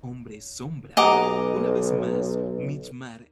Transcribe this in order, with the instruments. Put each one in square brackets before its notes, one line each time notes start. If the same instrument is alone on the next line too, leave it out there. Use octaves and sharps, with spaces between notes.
[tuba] B1 [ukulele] G4 F#5 G#5 [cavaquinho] D#5 A#5 D6